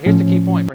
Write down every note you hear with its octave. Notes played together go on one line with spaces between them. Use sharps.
A2 F3 C#4